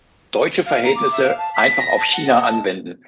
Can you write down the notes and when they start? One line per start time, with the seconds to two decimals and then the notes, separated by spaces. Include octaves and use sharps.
0.66 F5
0.84 A#5
0.96 D6
1.12 E5
1.23 F5
1.38 A5
1.55 B6
1.79 A#6
1.96 A5
2.13 F#5
2.28 D#5
2.47 A5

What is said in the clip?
deutsche Verhältnisse einfach auf China anwenden.